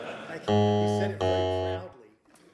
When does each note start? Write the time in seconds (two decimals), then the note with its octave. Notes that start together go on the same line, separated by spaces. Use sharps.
0.48 G#2
1.21 F#2